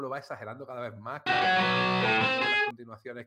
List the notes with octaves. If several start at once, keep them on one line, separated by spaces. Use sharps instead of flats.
F#4 G4
C#5 F#5
F#3 B4
A2
C4
G#4